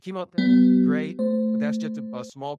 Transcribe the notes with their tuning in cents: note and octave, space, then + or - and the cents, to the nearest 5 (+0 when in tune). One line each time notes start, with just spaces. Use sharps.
G3 -45 B3 +10
A3 +0 C5 -15